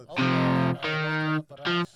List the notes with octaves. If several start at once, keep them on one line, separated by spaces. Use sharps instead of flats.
C3 F3
D#3
F3